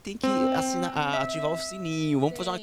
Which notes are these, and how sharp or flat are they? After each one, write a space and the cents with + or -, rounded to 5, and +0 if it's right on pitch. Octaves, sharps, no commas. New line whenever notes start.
C4 +0
E5 -25